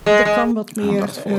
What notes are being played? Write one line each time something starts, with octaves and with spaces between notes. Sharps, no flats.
G#3
G#3